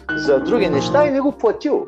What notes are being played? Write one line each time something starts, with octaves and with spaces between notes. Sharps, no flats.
D#3 F#6
C#4
D#2
F3
A#2
A#2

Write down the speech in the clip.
за други неща и не го платил.